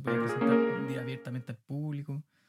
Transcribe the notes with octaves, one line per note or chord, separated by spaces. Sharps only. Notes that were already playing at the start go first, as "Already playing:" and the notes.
A#2 A#4
G#4
A#3 C#4
A#4